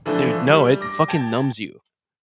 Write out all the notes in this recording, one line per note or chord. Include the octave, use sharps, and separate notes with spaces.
D3 E3 F3 A3 D4
G3
D6 A#6
G5 A5 G#6